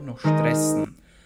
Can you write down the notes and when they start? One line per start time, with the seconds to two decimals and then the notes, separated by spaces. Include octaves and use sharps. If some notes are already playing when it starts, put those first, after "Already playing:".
Already playing: C5
0.24 D#3 G#3 D#4 C5 D#5